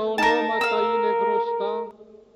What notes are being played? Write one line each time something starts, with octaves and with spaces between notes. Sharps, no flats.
D#4 A#4 A5
A#4 F5 E6
A#4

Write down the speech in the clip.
ονόματα είναι γνωστά